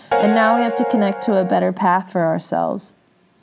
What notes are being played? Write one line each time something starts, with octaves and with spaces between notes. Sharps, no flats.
A#4 C5 C#5 F5 F#5 G#5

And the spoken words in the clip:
and now we have to connect to a better path for ourselves.